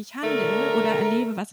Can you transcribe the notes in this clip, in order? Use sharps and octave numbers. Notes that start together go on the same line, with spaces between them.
D3 A3 A#4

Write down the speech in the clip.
ich handle oder erlebe, was